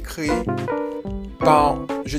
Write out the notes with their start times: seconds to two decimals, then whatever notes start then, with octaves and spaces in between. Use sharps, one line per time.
0.29 A#3 F4 B4
0.47 G#2 C3 F4
0.68 D4 A#4 B4
1.05 G3
1.41 D3 C4 E4 B4 C#6
1.89 C#4 A4